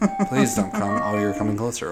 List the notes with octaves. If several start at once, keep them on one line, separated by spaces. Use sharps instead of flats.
G5
D#5 F5 C#6 D6 A#6
D#4 D7
D4